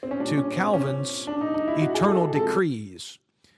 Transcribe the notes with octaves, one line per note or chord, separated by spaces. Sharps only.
C4
C#4
A#2 G3 D4
C#4
C4
C#4
D4
D#4
D#4
E4
F#4
G#4
A4
G#4
C3 F3 G#3 A4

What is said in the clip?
to Calvin's eternal decrees.